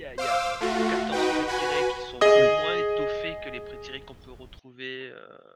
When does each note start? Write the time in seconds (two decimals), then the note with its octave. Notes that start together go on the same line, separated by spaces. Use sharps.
0.18 C5 F5 D6 E6
0.61 A3 F4 F#4
1.12 D#4 F#4 B4 G5
1.48 F#4 B4 G#5
2.21 G#4 D#5 D#6